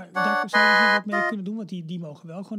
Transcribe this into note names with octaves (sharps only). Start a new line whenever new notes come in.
D4 C#5 F#5
B4 D#5 G#5 C6
F4 D#5